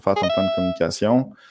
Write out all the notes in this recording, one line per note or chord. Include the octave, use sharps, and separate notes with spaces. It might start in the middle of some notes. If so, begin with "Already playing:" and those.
G#4
D#5
E5